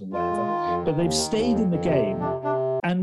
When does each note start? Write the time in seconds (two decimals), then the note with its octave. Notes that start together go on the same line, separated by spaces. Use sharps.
0.13 F2 F4
0.31 G#3
0.48 D#3
0.65 F2
0.83 D#3
0.99 D#2
1.17 D#3
1.35 D#2
1.51 F2
1.69 F2
1.86 C3
2.04 F2
2.21 C3 D4
2.38 C3
2.44 D4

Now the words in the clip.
or whatever but they've stayed in the game and